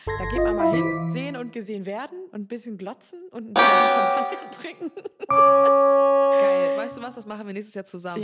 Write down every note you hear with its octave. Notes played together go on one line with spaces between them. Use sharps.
G1 A4 C6 G#6 A#6
F4 D#5
E4 E5 F5 B5
E3 C5 D6 B6
B3 C#4 F#4 G4
C#4 D6